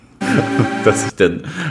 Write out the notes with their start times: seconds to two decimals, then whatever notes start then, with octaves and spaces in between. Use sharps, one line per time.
0.21 A2 G3 C#4 G5
0.52 G5